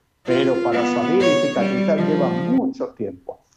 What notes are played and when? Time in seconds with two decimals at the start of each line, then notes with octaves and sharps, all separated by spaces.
0.26 F4
0.72 B3
1.20 C#5
1.59 G3
1.97 F3